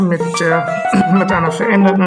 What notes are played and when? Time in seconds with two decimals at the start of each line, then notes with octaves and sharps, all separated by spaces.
0.20 A#4
0.34 D6
0.52 F5
0.68 E5
0.85 F#5
1.01 F#5
1.16 E6
1.30 A#5
1.47 A#4
1.63 A#4
1.81 G4